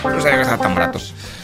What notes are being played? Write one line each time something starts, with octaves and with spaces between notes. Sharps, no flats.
D3 G3 C4
C4
C4
C4